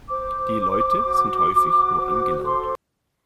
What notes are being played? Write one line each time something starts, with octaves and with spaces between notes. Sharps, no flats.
C5 D6
C5
F#4
F#4
C5
A4 C6